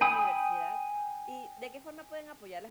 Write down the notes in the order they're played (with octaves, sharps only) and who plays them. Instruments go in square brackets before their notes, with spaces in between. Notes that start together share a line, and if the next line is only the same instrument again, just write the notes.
[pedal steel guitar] G5 G#5 B5 D#6